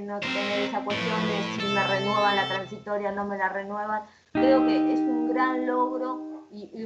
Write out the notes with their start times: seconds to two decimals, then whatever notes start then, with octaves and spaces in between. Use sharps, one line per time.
0.23 C4 A#4 C5
0.91 A2 F3 B4
1.60 C3 A4
4.35 D#4 G4